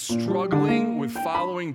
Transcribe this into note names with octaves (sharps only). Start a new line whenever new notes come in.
A#2
G3
D3
A#3
G5
B5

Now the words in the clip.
struggling with following